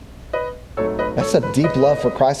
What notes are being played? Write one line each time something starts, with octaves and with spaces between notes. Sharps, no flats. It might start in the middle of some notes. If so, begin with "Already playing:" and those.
Already playing: G#1 F#2
B4 D#5
G#1 G#2 F#3 A3 A4 C#5
B4 D#5
A4 C#5
B4
B4 D#5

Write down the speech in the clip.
That's a deep love for Christ.